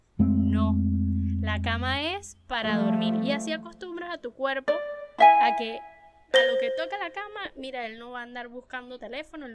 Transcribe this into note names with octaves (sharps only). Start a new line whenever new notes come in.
F2 G#3 A3 C4
F3 G3 A3
D5
E4 E5 G#5
C5 A#6 G7